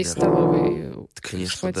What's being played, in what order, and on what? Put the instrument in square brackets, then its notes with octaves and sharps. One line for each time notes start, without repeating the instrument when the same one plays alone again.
[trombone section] B1 D3 E3 [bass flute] F4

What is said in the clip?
Из столовой э, Конечно, да.